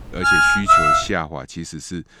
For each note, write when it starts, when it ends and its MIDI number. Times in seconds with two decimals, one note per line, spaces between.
0.23 0.56 80
0.23 0.56 89
0.69 0.98 76
0.69 0.98 77
0.69 0.98 88